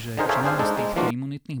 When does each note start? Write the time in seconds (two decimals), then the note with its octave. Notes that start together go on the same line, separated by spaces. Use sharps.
0.17 D3 D#3 D#4 G#4 A#4 C5
0.29 G#4 A4 C5 C#5 E5 F5
0.43 C4 D4 G#4 C5 F5
0.59 G#3 D4 D#4 A4
0.79 G#3
0.96 E3 F3 A#3 D4 F4 F#4